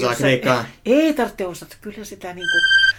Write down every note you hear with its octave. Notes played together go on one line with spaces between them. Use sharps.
G6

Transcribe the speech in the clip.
se- kreikkaa. Ei tarvitse osata. Kyllä sitä niin kuin,